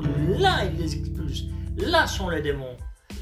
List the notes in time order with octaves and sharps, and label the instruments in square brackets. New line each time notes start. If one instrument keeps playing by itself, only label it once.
[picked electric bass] B1 F2 D3 E3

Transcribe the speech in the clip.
Là, il les expulse. Là sont les démons.